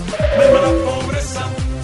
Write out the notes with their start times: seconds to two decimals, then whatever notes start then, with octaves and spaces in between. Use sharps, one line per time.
0.13 D#5
0.23 D5
0.32 C#5
0.42 C5
0.52 E4